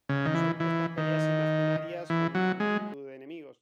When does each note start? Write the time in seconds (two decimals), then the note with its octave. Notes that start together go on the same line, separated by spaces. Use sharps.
0.09 C#3
0.25 D#3
0.34 E3
0.60 E3
0.97 D#3
2.10 E3
2.35 F#3
2.60 G#3